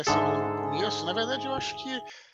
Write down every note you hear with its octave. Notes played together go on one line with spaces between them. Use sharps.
G#2 D3 G#4 A4 E5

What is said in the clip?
Assim, no, no começo. Na verdade, eu acho que